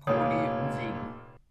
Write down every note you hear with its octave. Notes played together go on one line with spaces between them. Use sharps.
F1 A#2 F4 C#5 D#6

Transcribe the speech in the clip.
Pauli und Segeln.